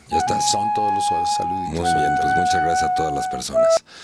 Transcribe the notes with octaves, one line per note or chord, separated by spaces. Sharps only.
G#5
F#5
G#5
F#5
E5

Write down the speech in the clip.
¿Ya estás? Son todos los saluditos. Muy bien, pues muchas gracias a todas las personas